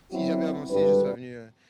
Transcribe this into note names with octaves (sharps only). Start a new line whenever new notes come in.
F#3 B3 C4 E4 F#4
G#1 G2 D3 B4